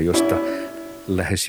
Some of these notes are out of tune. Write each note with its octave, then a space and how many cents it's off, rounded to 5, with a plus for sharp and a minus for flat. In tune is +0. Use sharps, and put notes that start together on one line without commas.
C#4 +35 E4 +0 D5 +25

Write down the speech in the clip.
josta lähes